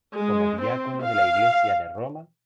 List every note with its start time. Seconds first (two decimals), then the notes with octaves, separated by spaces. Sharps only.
0.15 G#3
0.61 C4
1.04 F5